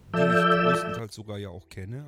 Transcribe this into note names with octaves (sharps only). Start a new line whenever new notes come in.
F3 A4 D5 E5 E6 G6